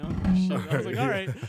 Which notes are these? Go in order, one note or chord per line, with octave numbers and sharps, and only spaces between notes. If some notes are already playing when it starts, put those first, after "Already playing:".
E3
F#2
D#3
F#3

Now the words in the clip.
I don't give a shit. I was like, all right,